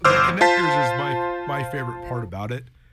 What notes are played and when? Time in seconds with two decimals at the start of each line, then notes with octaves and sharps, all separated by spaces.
0.05 G1 C5 D6 E6 F6
0.41 F4 C5 A5 B6